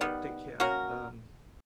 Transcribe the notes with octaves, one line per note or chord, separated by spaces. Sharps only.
D#3 G3 B3
A#3 C#4 F#4 A#4